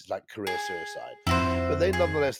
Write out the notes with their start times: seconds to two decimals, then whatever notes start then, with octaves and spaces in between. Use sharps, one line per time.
0.47 G#4
1.27 F2 E4 F#4 C5
1.93 G#4